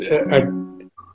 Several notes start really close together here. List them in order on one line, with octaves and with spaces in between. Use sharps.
D4 F#3 C#4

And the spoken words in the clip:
Uh, uh,